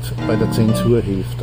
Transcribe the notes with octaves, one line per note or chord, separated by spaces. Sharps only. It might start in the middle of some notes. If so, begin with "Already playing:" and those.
D#2 F5
F#3
D5